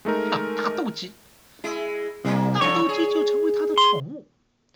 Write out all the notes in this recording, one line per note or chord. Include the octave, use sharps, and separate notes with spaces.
G#3 A3 D#4 A#4
G#3 E4
C2 G3 A#3
E3 D4 A4 C#5
G#4
C6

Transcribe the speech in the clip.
哈，大斗鸡，大斗鸡就成为他的宠物，